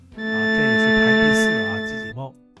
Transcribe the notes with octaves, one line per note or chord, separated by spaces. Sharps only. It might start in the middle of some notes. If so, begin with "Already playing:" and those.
A3 A6